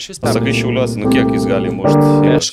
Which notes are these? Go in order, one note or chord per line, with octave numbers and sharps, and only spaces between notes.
C2 A#2 A3 C4 G4
C2 A#2 A3 C4 G4
D3 G3 A#3 D4 G4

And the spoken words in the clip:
šis pernai. Sakai, šiuliuosi, nu kiek jis gali įmušti? Tai aš